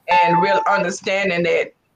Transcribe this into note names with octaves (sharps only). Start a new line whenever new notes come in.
A5